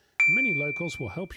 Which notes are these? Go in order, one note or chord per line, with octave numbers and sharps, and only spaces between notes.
D7